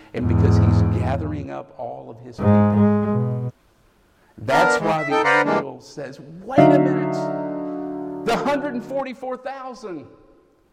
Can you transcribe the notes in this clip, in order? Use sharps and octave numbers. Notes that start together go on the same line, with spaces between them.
E2 G#2
G#2 G#3
G#3
B2
B3 D4 A#4
G#2 E3 G#3
E5
D#4 A4 G5
B4 C5 D5 F5 F#5 A#5
G2 E3 G#3 A#3 D4
D3 F#3 D#4 E5 F5